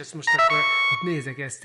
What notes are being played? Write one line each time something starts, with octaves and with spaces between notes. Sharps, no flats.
A#5
E5
C#6